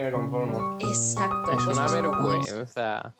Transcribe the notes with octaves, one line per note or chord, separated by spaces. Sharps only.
C#3 C#6
G3
C#6
A#2 D#6
G3 C#6
D#6
C#6
B2
D#6
C#6
G3 D#6
C#6
D#6
C#3
C#6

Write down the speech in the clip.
me conformo. Exacto. Es pues una vergüenza.